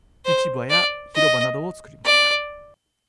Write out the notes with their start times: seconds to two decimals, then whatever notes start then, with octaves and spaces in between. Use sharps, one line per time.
0.25 C5
0.70 D5
1.15 D#5
2.05 D5